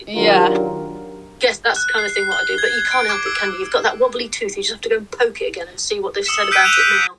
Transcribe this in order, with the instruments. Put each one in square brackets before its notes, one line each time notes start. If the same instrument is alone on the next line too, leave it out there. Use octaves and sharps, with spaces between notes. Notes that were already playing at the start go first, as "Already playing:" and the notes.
[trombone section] D#3 F#3 D4 F4 G4 A#4
[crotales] F#6
C7
G7
G#6
D7
D6
E6
D#6 E6 C#7 E7
E6 F#6 G6 B6 D7 D#7
F#6 E7 F7 G7
B6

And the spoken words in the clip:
Yeah. Guess that's the kind of thing what I do, but you can't help it, can you? You've got that wobbly tooth. You just have to go and poke it again and see what they've said about it now.